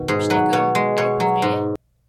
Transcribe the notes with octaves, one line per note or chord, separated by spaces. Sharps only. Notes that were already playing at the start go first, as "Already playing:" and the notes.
Already playing: B2 D#3
G#2 G#4
F#3 B4
B2 C#5
G#3
B2 C#5
F#3
G#2